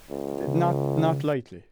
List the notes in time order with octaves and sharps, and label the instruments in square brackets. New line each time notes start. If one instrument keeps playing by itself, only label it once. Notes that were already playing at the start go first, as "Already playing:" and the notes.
[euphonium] C#2
[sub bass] C#3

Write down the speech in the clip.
D- not not lightly.